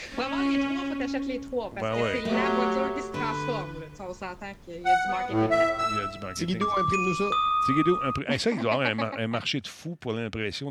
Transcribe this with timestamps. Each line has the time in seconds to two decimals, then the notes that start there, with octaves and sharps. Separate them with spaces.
0.13 C#4
1.90 B4 D#5
2.25 F#3 A3 G4
3.14 D3 B4
4.85 F#5
5.07 B3
5.30 A2
5.50 E5
5.78 E6
6.61 D6
6.94 D#7
7.32 D#6